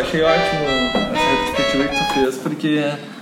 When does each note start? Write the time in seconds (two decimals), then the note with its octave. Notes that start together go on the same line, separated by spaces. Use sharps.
0.22 G4 D5
0.66 E5
1.14 D#4 B4
1.54 C#5 E5
1.91 G#5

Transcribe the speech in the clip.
achei ótimo essa retrospectiva que tu fez, porque